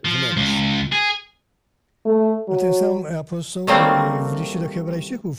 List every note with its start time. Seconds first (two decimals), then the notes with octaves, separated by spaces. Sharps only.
0.05 F3
0.37 C#2
0.92 G#4
2.05 A3
2.48 F#3
3.67 D#3 F#3 G3 A3 A#3 C4